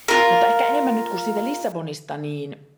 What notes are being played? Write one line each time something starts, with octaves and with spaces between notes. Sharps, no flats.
F4 A#4